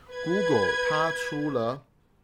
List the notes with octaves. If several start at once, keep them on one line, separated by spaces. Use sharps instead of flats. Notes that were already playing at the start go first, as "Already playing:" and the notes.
B4 G#6